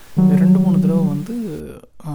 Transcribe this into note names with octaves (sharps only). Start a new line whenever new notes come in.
D#3 F#3 G3